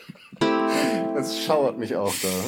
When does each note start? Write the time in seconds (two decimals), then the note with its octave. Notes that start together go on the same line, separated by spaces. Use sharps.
0.41 A3 C4 E4 G4